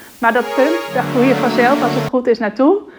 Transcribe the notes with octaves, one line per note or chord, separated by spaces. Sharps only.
G#4 A#4 C#5
D3 F#3 A3 A#3